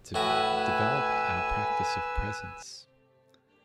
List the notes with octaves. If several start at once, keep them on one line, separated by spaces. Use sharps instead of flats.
A2 F#4 B4 G#5 E6